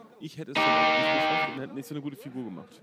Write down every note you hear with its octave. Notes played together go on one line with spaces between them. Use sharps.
D#4 G4